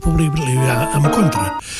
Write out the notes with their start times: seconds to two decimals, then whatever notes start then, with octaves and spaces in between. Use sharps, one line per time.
0.02 G4
0.39 A5
0.56 A3 E4 A5
1.04 A3 A#3 C4 D#4 D#6
1.35 D4 A#5